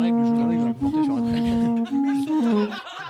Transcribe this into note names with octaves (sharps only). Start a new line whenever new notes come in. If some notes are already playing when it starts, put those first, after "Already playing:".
Already playing: A#3
C#4
D#4
C#4
A#3
C#4
D#4
A#3
G#3